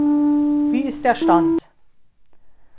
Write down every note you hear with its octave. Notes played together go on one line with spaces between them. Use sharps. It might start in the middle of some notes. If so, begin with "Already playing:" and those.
Already playing: D4
E4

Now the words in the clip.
Wie ist der Stand?